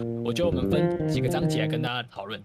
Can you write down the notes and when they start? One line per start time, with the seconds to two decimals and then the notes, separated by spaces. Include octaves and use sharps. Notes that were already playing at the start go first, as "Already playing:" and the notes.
Already playing: A#2
0.43 G2
0.52 F2
0.62 G2
0.72 F3
1.00 D#3
1.14 C3
1.28 F3
1.42 D#3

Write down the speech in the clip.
我觉得我们分几个章节来跟大家讨论。